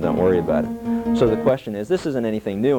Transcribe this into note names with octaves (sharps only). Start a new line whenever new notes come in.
D#2 C#3 F3 G#3 C#4
G#3 C#4
G#3 C#4
A#3
A#3
A#3
A#3 D#4
D#3 A#3 D#4